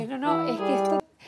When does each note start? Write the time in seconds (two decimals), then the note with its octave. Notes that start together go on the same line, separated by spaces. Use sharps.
0.25 E3 E4
0.58 G3 G#4